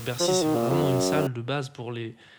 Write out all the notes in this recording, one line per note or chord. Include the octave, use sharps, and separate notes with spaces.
F3
F#3
D#3
A#2
F2
F#2